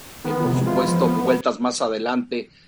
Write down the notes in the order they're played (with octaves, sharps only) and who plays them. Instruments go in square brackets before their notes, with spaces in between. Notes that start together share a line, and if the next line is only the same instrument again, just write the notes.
[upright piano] D#3 [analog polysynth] B3
[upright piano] F3
[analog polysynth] C3
[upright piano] G#3
[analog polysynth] F4
[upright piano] B3
[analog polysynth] F3
B3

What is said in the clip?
que por supuesto vueltas más adelante